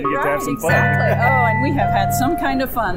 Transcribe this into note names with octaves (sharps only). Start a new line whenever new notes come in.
G4 C#6 D#6
G2 C#3 B4 F5 F#6 A6
A5 B6
F5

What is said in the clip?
You get right, to have some exactly. fun. Exactly. oh, and we have had some kind of fun.